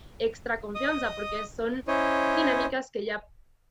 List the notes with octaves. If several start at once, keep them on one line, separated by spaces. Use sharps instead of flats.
D#5 D#6
C#4 E4 C5 C#5 D#5